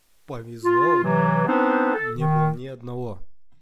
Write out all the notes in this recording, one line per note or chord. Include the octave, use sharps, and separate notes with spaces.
F4
C3 E3 F#3
B3 C4 D4 D#4 B4 C5
A4
D#3